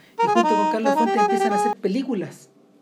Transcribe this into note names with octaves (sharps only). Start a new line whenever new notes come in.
A#4
G#4
F4
D#4
C#4
D#4
G4
G#4
G4
G4
G#4